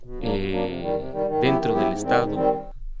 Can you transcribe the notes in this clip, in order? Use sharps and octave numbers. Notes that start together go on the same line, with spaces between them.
B2
F#3 A#3 D4
B2
F#3 A#3 D4
C3
D#3 G3
C3
D#3 G3
D#3
F#3 B3 E4 G4
D#3
F#3 B3 E4 G4
G#2
D#3 G3 C4
G#2
D#3 G3 C4